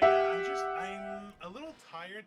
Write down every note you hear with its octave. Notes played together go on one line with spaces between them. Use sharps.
G4 E5 F#5